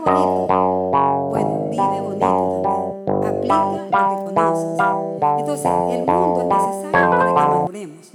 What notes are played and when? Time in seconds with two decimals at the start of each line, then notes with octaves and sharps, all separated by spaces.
0.06 F#2 D#5
0.49 F#2
0.93 C#3
1.35 G#1
1.78 G3
2.22 F#2
2.64 G3
3.07 G1
3.50 G3 E5
3.92 G3 F5
4.36 E3
4.79 G3 F5
5.22 D3
5.65 F2
6.08 F2
6.51 G3
6.94 F2 C#5
7.03 C5
7.12 B4
7.20 C5
7.36 D3